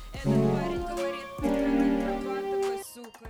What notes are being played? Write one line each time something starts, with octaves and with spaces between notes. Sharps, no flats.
C#3 F#3 G#3 A3
F4
C#5 D6
G3 A#3 C#4 D4
G4